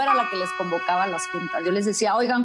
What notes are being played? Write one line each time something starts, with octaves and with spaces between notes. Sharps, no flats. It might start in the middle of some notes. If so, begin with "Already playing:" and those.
F#4 D6 D#6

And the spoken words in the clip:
era la que les convocaba a las juntas. Yo les decía, oigan,